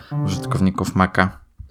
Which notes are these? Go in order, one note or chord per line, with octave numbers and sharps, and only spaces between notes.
D3
C3